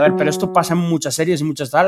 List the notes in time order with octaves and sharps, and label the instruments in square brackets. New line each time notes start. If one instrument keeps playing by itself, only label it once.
[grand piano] F#3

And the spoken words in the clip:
A ver, pero esto pasa en muchas series y muchas tal.